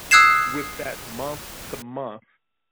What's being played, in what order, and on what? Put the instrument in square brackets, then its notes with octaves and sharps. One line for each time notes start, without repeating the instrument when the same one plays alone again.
[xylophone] D#6 E6 F#6 G#6 C7 E7